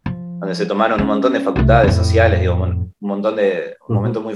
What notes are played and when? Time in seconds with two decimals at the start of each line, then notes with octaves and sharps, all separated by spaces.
0.06 F3
0.98 C#4
1.56 C2 A3
1.83 F2 A2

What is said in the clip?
donde se tomaron un montón de facultades sociales, digo, un montón de un momento muy